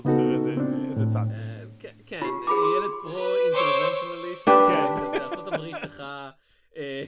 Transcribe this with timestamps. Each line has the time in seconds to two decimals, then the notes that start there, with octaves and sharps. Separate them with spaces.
0.05 C#3 B3 D#4 F#4 A4
0.57 C4 D4
0.97 A2
2.22 F4 G4
2.47 G#4 B5 D6
2.62 C6 D6
3.16 B4
3.53 C5 C#5 C#6 D6 E6
4.47 D4 G4 B4